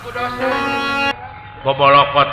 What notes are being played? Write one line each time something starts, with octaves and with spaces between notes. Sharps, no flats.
B2 B3
C4
A#3 C#4
A#3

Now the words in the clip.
ku dosa bobolokot